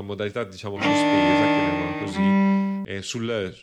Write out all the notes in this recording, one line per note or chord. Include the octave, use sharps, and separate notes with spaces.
D#3 D4
G3